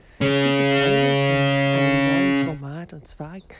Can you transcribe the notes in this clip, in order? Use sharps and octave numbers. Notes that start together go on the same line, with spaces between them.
C#3 C#4